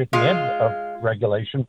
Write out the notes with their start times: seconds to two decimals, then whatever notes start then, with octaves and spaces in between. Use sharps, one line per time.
0.13 G#3 F4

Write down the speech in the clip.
at the end of regulation.